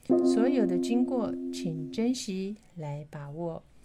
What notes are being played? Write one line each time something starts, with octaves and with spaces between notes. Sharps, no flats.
C4 F4 D#5